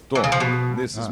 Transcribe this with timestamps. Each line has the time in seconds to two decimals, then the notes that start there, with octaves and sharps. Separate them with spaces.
0.15 E3
0.24 C#3
0.32 F3
0.40 B2